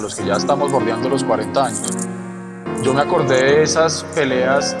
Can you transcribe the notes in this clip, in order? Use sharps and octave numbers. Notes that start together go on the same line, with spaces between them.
C#3 F#3 C4 F4
F#4
F4
D#4
C#3 F3 C4
A#2 F#3 A#3
F2 D#3 A3 F4
F4
F4
C#5
D#5
F#2 D#3 A#3
A2 F#3 C4 C#5
C#5
C5
F#5